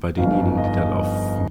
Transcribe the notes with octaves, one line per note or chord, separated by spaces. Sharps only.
G1 F2 F3 D#4 F5
D#5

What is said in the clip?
bei denjenigen, die dann auf den